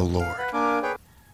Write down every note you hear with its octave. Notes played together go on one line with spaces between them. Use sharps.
F5
B4 F#5 B5
A#3 D4 A#4 G#5 D6
G#4 B4 C#5 G5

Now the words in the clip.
Lord."